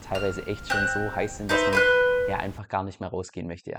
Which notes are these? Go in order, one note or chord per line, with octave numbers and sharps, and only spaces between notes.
F6
C4 F#6
D#4 B4 C5 E5
B4 C6 F#6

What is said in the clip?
teilweise echt schon so heiß sind, dass man ja einfach gar nicht mehr rausgehen möchte.